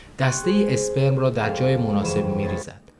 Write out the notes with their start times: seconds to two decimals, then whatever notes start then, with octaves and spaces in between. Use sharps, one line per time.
0.21 G4 C#5 C6 F#6
0.43 G#4 C5
1.41 F1 G#2 C4 A4 F5
2.02 F#1 F2 E3 F3 D#7 E7
2.42 B1 C#5 D#6 A6 B6 D#7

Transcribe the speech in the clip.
دسته ای اسپرم را در جای مناسب می ریزد.